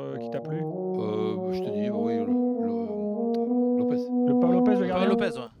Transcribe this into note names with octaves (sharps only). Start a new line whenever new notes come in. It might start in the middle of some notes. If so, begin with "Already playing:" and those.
A#2
D#3
F#3
F#3
F#3
G#3
A#3
B3
A#3
G#3
A#3
B3
B3
A#3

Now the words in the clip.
euh, qui t'a plu? Euh, je te dis, oui, le- le- Lopez. Le Paolo Lopez, le gardien? Lopez, ouais.